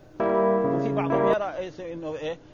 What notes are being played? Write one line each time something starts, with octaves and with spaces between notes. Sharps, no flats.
G3 A#3 E4
C#3
G3 A#3 E4